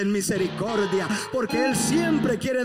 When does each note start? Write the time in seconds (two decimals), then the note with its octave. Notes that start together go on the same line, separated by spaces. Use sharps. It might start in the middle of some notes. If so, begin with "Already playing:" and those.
0.36 D#3 A3
0.68 G#4 A4 B4
1.49 C#4 D#4 A4 G#5
1.71 D#2 A3 B3 G4 A#4